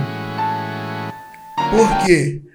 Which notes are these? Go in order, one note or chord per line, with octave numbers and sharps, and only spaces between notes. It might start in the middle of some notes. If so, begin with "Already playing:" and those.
Already playing: A2 E3 G#3 C#4 F#4
A5
D3 F#3 A#3 C#4 F4 A#5
A5
G5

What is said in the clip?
né? Por quê?